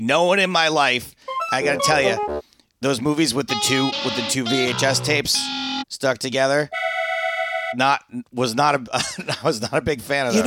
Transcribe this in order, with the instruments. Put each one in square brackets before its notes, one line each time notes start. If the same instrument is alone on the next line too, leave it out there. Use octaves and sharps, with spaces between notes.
[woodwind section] C6
E6
F2
C#6
D#2
G3
G#4
D2
[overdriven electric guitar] G#4
C#4 D4
F4
B1
C4 G#5
[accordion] E5 F#5